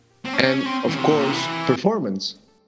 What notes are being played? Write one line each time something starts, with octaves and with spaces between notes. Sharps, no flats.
C4
C#4
C4
E3
C#3
C3
A#2
C3
E3